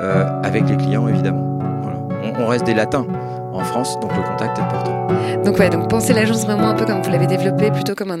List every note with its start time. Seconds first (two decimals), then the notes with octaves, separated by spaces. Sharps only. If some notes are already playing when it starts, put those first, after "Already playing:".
Already playing: E5
0.09 C#3 F#3 D5
0.59 C#3 F#3
1.10 A2 F#3
1.60 A2 F#3
2.10 B2 F#3 C#5
2.34 A4
2.59 B2 F#3 F#4
3.09 B2 F#3
3.59 B2 F#3 A4
4.09 B2 F#3 B4
4.22 A4
4.47 A4
4.59 B2 F#3 G4
4.74 G4
4.85 F#4
5.09 A2 F#3 F#4
5.59 A2 F#3
6.09 B2 F#3
6.59 B2 F#3 E4
6.76 F#4
6.92 G4
7.09 C#3 F#3
7.58 C#3 F#3